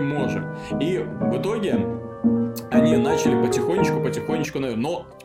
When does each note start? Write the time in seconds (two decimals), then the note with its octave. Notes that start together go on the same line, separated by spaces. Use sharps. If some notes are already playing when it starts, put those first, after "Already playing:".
Already playing: B4
0.18 D#3 G#3 B3
0.70 D#3 G#3 B3
1.21 D#3 G#3 B3 C#5
1.73 A#2 A#3
2.24 A#2 A#3
2.74 A#2 A#3 D#5
2.92 G#4
3.09 A#4
3.25 A#2 A#3 F#4
3.51 G#4
3.76 D#3 G#3 B3 A#4
4.28 G#3 B3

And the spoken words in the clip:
можем. И в итоге они начали потихонечку-потихонечку, но